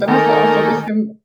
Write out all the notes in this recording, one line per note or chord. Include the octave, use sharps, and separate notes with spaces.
D#3 A3 A#3 A#4 G#5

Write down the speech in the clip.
dann hast du auch so ein bisschen